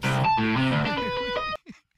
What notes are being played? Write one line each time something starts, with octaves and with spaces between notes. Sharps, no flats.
C2
A5
A2
C3
D2
D4
B4
B4
D#5